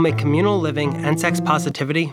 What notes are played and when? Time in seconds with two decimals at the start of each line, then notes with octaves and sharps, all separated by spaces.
0.09 A2
0.84 E3
1.30 F3